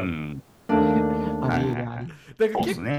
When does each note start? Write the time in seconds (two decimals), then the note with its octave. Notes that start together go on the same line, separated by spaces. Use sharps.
0.69 D#2 A3 A#3 D4